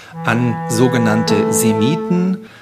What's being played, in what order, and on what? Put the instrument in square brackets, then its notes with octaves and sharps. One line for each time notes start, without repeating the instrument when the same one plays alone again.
[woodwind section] E3
[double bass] A3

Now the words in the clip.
an sogenannte Semiten